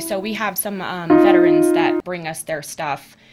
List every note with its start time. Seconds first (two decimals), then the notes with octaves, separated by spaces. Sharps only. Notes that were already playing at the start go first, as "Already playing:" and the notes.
Already playing: E4
1.10 D#4 F4